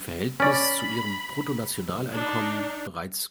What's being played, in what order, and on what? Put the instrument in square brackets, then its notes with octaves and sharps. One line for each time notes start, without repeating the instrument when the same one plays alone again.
[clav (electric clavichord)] C#4 D5 [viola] B5
[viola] D4 D#4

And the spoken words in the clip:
Verhältnis zu ihrem Bruttonationaleinkommen bereits